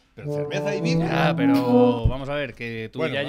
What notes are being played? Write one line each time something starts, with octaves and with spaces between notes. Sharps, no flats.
D3
D3
E3
E3
C#4
B3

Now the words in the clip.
Pero cerveza y vino. Ya, pero vamos a ver, que tú Bueno, ya vale.